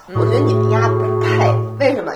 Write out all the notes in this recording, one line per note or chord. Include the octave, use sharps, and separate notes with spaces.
A2 F#4 G#4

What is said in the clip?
我觉得你们丫不配。为什么？